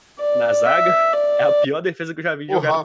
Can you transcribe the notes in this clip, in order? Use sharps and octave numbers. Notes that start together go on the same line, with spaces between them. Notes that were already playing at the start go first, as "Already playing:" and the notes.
D5
E5
D5